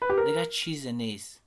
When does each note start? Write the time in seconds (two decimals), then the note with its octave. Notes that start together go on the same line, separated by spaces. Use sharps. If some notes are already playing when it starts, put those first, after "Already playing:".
0.02 B4
0.10 G4
0.18 A#4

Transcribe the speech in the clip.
دیگه چیز نیست.